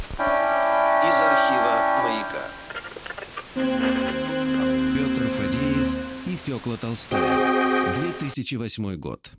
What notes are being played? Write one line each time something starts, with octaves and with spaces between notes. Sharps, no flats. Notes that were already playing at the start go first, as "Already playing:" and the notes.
C#4 D4 E4 G5
D#2 C4 C5 F#6 G#6
C4 F#4 G#4 D#5 G5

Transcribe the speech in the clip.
Из архива «Маяка». Петр Фадеев и Фёкла Толстая. 2008 год.